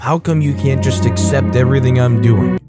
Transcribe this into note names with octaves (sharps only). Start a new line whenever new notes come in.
F#2 F3 G#3 D#4
B2 F#3 B3 F#4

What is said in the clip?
How come you can't just accept everything I'm doing?